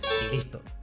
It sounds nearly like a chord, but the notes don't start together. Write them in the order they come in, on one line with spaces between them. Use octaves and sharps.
C#5 G5 A4 B5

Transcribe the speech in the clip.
y listo.